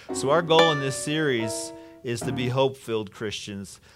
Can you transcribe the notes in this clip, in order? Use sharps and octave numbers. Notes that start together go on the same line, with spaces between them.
F#2 C4 F#4
D5
E4 A#4 E5
D#2 C#3